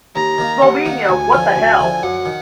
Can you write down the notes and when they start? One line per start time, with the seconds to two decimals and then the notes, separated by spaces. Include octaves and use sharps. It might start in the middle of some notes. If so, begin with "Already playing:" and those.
0.15 D#2 A#5
0.38 D#3 A#3
0.62 D#2 F#5
0.86 D#3 A#3
1.09 D2 G#5
1.32 D3 F3
1.56 D2
1.79 D3 F3
2.03 F#2 F#5
2.26 D#3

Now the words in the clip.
Slovenia, what the hell?